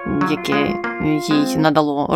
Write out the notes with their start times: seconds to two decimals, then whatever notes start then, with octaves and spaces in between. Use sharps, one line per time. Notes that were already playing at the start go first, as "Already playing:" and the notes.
Already playing: F4 C#5
0.21 F#3
0.37 F4
0.52 G#3
0.84 A#3 F4
1.31 G#3 C4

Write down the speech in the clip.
яке їй надало